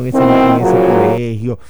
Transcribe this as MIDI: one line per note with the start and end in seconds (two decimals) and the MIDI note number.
0.13 0.54 47
0.13 0.54 51
0.13 0.54 52
0.13 0.54 60
0.60 1.12 42
0.60 1.12 46
0.60 1.12 49
0.60 1.12 53
0.60 1.12 54